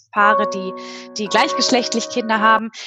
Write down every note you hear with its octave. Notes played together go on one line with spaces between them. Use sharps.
B2 F#3 C#5
F#2 F#3 B4
F#4
D#4
D#4
B2 F#3 D#4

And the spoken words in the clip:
Paare, die, die gleichgeschlechtlich Kinder haben.